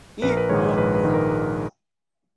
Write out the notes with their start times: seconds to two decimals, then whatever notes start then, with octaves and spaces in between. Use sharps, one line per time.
0.22 A#1 B4
0.30 A#4
0.37 B4
0.49 G#2 D#3 G#3 C#5
0.76 A#1 B4
0.95 B4
1.04 G#2 D#3 G#3
1.14 A#4